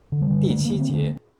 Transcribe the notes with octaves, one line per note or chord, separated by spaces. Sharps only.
D3
G3
D3
D3 A3
D3 A#3
C4
D3 A3